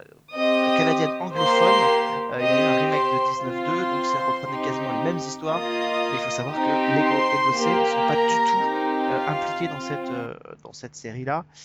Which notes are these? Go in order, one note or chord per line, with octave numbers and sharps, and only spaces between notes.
C4 G4 D#5 D#6
A#3 G4 C5 C6
C4 G4 D#5 D#6
C5 C6
C4 F4 C5 C6
C4 D#4 G4
A#3 F4 D#5 D#6
C4 D#4 G4
C5 C6
A#3 G4
A#4 A#5
C4 D#4 G4
F4 F5
C4 F4